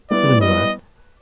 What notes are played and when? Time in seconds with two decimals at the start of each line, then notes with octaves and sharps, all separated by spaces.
0.10 G3 B3 E4 D5
0.41 G3 B3 E4 D#5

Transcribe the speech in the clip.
那个女儿